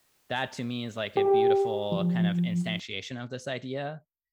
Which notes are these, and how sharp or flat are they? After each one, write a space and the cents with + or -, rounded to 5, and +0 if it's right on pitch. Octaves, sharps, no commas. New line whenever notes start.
G4 +10
F3 +5